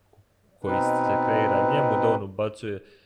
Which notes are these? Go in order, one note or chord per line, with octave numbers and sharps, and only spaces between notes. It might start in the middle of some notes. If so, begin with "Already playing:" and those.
B2 C4 D#4 B4